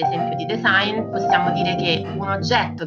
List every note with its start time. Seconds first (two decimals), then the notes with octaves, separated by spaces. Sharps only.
0.02 C3 G5
0.19 F3 A#3 F5
0.34 C3
0.50 F3 A#3
0.66 A2
0.82 G3 C4
0.97 A2 D#5
1.13 G3 C4 F5
1.23 F5
1.29 F2 G5
1.45 D3 F3 A3 C4 F5
1.60 F2 F5
1.77 D3 F3 A3 C4
1.92 G2
2.08 D#3 A#3
2.24 G2
2.39 D#3 A#3